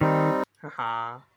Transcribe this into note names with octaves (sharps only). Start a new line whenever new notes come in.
D#3 G3 C4 D#4